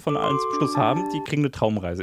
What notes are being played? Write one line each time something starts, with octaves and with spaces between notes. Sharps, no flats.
A4 D6
C6
F#4 D6
D4 D6
D4 A5
G4 A5